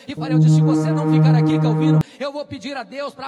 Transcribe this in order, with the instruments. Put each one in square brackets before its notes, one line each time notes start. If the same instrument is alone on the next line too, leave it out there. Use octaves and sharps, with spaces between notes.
[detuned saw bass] D#3